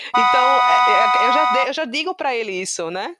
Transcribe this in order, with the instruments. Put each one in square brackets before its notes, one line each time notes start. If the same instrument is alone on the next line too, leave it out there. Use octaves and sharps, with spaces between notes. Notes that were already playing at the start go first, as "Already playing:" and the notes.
[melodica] F#5 B5 D#6